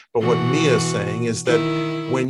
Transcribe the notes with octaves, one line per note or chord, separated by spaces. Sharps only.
B2 E3 F#4
D#3 E4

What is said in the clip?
But what Mia is saying is that when